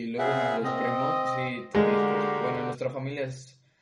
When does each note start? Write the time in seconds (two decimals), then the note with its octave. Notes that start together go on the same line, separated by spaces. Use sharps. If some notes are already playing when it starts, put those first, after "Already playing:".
0.19 C#3 C4 G#4 E5 F#5
0.64 C4 D#5
1.75 D3 G#3 A#3 F#4 G4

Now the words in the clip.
Y luego más los Ajá. primos. Sí, te dices que es... Bueno, nuestra familia es,